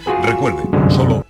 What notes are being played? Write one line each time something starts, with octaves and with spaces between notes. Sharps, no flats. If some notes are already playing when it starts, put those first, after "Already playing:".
F4 F#4 G#4 B4
G1 C2 F#2 D3 G#3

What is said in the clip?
Recuerde, solo